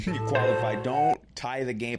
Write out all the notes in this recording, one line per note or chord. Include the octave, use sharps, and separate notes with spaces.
A2 A4
A#2 A4 C5
F#4
F#5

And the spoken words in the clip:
qualify. Don't tie the game.